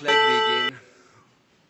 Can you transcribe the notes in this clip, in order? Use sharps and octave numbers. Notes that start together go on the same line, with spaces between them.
A4 E6 G6 B6 D7 F#7